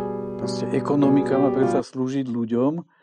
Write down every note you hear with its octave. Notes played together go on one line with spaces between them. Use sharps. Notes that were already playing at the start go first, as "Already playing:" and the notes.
Already playing: B2 G3 G#4
B2 G3
B2 G3 G#4
G4
B2 G3 F4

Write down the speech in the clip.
Proste ekonomika má predsa slúžiť ľuďom